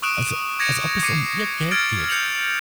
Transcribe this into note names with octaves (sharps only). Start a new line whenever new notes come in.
C#6 D#6 E6 F#6 D7 E7
D6 G#6 A#6 C#7 D#7 F7
D6 C7 C#7 D#7
F6 G#6 A6 D7
G6 C#7 F7 F#7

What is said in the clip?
Also, als ob es um ihr Geld geht.